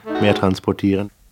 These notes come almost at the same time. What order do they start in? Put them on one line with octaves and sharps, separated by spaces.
A3 D#4 F#4 G#3